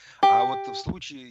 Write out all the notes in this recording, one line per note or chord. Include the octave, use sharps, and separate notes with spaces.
G4